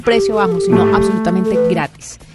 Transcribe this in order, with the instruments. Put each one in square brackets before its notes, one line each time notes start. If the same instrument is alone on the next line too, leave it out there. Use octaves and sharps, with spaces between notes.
[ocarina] G4
A4
G4
[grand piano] A3
[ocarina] A4
B4